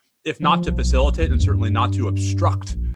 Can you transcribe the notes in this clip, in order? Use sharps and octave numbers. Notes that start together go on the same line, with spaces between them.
F3
B1
A#1
D#2
G2
A#1